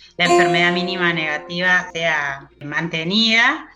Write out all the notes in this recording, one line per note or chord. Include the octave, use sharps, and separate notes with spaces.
C4 F4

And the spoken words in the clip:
la enfermedad mínima negativa sea mantenida.